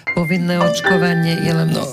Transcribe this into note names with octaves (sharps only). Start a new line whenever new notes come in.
C7
D5
G4 A6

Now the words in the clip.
povinné očkovanie je len... No,